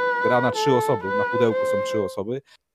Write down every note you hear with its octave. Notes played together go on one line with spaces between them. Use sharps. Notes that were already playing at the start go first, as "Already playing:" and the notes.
Already playing: B4
A4
B4
C5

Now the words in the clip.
gra na trzy osoby, na pudełku są trzy osoby,